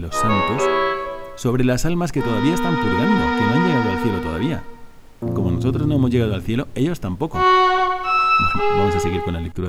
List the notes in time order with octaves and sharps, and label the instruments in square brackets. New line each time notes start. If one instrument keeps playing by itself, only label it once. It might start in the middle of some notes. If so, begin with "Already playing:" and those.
[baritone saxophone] C#2 [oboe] D#5
[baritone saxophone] E2 [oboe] C#5
[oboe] E4 [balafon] G4 [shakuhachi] C#5
[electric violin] B3 A#4
[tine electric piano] F2 A#2
[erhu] F#4
E6
G#4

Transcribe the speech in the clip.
los santos, sobre las almas que todavía están purgando, que no han llegado al cielo todavía. Como nosotros no hemos llegado al cielo, ellos tampoco. Bueno, vamos a seguir con la lectura